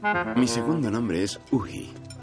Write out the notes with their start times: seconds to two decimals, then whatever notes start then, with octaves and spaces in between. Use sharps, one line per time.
0.04 G#3
0.14 F3
0.24 A2
0.34 A#2
0.44 A#2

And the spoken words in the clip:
Mi segundo nombre es Uji,